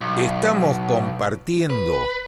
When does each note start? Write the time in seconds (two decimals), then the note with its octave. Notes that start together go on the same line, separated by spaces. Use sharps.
0.01 B1
1.70 B4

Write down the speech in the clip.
Estamos compartiendo,